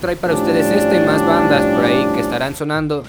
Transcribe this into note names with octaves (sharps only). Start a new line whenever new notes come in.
A2 F3 G3 C#4 D4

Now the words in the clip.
trae para ustedes esta y más bandas por ahí que estarán sonando